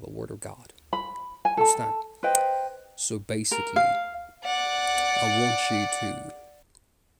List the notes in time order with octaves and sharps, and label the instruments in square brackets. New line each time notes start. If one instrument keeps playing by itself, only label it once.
[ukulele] B5
G#5
A4 A5
B4 C5 D#5 G5
[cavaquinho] A#4
F5
[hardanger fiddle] D5 F#5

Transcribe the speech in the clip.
the word of God. Understand? So basically, I want you to